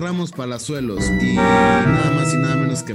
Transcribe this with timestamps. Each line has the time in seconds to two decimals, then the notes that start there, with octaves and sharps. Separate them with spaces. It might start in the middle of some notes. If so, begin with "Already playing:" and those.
0.97 B1 G2 B5
1.36 C#4 G4 A#4
1.85 B2 D#3 E3 E5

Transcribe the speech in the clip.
Ramos Palazuelos y nada más y nada menos que